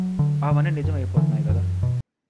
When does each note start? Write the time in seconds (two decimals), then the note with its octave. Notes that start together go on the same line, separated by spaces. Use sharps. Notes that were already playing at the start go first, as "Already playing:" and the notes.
Already playing: F#3
0.19 D3
0.51 D3
0.84 F#2
1.16 D3 E3
1.49 F#2
1.83 B2